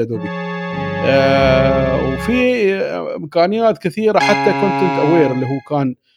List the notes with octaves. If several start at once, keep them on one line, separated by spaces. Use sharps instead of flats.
F3 G#4 C#5 A5
G1 C#4
C#2
C#3 G#5 C7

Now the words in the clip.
أدوبي. آه وفي إمكانيات كثيرة حتى content aware اللي هو كان